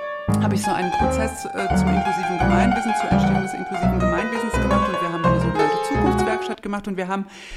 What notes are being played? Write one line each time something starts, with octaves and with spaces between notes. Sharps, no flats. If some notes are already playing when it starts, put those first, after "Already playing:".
Already playing: C#5 D5
G#2 D#3 G#3
G#5
G5
G#5
D#2 D#3 G#3 C4 G5
F5
D#2 D3 F#3 F#5
F5
G5
G#5
G5
C2 B2 G3 F#5
F5
F#5
F#5
G5
G#5
F5
D2 C#3 E3 G3 G5
F#5
F#5
F5
C2 B2 F#3 E5
D#5
B4
A#4
C2 B2 G#3 C4 B4
C#5
C5
C#5
C#2 C3 F3 C5
A#4
G#4
A4
C#2 B2 G#3 G#4
F#4
F#4
F#4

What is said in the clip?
habe ich so einen Prozess äh, zum inklusiven Gemeinwesen, zur Entstehung des inklusiven Gemeinwesens gemacht und wir haben eine sogenannte Zukunftswerkstatt gemacht und wir haben